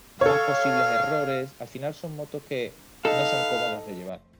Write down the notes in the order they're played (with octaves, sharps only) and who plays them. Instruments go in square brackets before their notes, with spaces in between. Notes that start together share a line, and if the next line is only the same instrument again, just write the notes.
[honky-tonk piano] A4 C#5 [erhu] F5
[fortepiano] D#4 [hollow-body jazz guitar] A4 [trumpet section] B4 F5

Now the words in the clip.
más posibles errores. Al final son motos que no son cómodas de llevar.